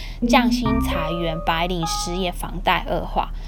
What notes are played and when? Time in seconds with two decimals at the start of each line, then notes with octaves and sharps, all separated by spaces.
0.22 A#3 B3
0.65 C2 C3 A#5 D6
0.92 C#5 D5 D#6
1.83 G#5 D#6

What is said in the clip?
降薪裁员，白领失业，房贷恶化。